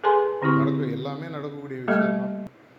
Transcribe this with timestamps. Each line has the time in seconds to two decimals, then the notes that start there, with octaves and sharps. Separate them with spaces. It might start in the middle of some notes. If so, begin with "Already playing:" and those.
0.04 G#4 A4 B4 G#5 A5 C6
0.42 D3 C4 E4 G4 C#6
1.88 G3 A3 A#3 G4 A4 D#5